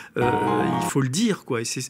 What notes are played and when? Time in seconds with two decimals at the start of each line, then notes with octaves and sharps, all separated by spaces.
0.21 G#2 F#5 A#5
0.47 G#5 C6
0.60 F3
0.73 A#5 C#6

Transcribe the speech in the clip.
Euh, il faut le dire, quoi.